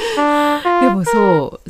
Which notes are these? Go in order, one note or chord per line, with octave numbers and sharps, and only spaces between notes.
D4
F4
A#4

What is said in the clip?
でもそう。